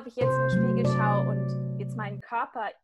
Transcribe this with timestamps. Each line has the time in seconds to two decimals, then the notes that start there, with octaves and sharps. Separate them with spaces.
0.21 C3 C5
0.52 F#3 A3
0.84 C3 D5